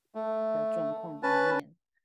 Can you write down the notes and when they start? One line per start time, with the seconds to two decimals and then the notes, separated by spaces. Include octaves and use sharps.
0.15 A3
1.23 C#4 B4 A5